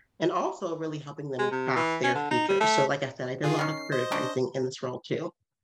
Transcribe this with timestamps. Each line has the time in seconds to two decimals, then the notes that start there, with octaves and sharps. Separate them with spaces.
1.39 G#3
1.51 C3
1.76 E3
2.04 C#4
2.15 D3
2.31 D#4
2.48 G3
2.60 A3
3.44 D3 F4 G#4
3.59 D#3 C#4 C7
3.92 C5 D#5
4.12 C#4 D4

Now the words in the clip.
and also really helping them craft their future. So, like I said, I did a lot of career advising in this role too.